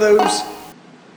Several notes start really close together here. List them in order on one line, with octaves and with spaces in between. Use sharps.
F#4 D#4 G#4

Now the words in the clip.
those